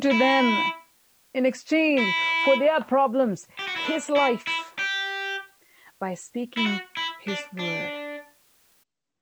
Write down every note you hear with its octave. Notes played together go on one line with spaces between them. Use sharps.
E4
E4
G4
F#4
E4
D4
E4
E4
G4
E4
F#4
E4
D4
D4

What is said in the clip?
to them in exchange for their problems his life by speaking his word.